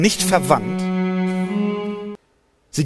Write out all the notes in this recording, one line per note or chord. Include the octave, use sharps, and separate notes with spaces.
F#3
F#3
G#3